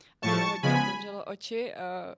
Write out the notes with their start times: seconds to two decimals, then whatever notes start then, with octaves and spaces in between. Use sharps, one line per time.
0.23 A2 F3 A3 A5 C#6
0.63 C#3 F3 G#3 B3 G#5 B5